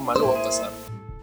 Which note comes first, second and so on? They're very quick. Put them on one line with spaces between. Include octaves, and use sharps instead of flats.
C5 A#3 E4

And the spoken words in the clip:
malo va a pasar.